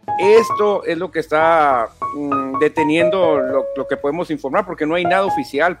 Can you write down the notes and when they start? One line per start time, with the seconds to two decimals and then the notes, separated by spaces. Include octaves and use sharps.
0.08 G#5
0.22 A#5
0.36 C6
0.50 C#6
1.41 A#5
1.71 C#6
2.02 C#6
2.32 D#6
2.54 C#6
2.77 A#5
3.00 D#5
3.23 C#5
3.36 D#5
3.49 C#5
5.05 F5
5.28 G#5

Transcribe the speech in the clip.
esto es lo que está mm, deteniendo lo, lo, que podemos informar, porque no hay nada oficial.